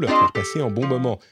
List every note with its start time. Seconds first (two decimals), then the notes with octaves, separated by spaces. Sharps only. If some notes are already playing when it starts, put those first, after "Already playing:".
0.07 C4 D4 F4 G#4 D#5 A5
0.35 G4 A4
0.82 F3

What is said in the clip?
leur faire passer un bon moment.